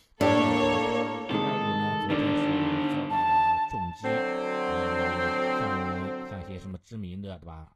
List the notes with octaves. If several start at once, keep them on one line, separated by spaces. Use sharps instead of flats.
A2 A#3 D4 G4 A4 C#5
C3 D#3 G#3 A4
D3 D#3 G3 D4
A5
D3 F#3 C4